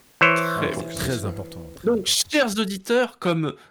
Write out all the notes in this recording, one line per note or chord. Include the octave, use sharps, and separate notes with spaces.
E3 C5 C#5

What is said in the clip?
Très soit- important. très Donc, chers auditeurs, comme